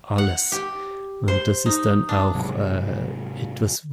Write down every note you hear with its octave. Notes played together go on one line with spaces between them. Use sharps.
F#5
G4
C5
D#4
D4
G#2 C3 F#3